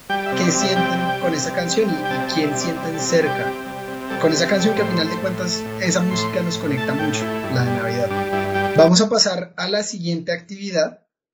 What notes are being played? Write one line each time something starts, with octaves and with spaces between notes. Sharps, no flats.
G3 G5
E5
C3
D5
G3
E5
C3 G5
G3
C3
G3
C3
G3
G5
C3 A5
A5
G3
E5
C3
D5
G3
A4
C3
E4
G3
G4
C3
G3
C3
G3 A4
E5
C3
G4
G3 A4
A2 C5
A3
A2
A3
A2
A3
A2 C6
A3
A2
A3 A5
A2 G5
A3 E4
G2
G3
G2
G3 D4
G2 E4
G3 G5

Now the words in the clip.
qué sienten con esa canción y, y quién sienten cerca con esa canción que a final de cuentas esa música nos conecta mucho, la de Navidad. Vamos a pasar a la siguiente actividad.